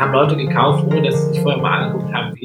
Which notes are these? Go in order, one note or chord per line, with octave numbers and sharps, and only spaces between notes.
G#3 G#4
D3
F3
D3
G#3 A#4
D3
F3
D3
G#3
D3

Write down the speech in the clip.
haben Leute gekauft, ohne dass sie sich vorher mal angeguckt haben, wie